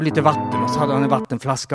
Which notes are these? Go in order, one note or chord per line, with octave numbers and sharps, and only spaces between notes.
G#2
B2 A5
B2 B5
A3
A3